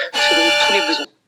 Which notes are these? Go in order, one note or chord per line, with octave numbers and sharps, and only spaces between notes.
D5 G#5 A5 F6 F#6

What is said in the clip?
selon tous les besoins.